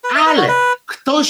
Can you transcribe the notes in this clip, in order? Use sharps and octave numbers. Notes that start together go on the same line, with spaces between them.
B4
E5
B4
F#4
B4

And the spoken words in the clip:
Ale ktoś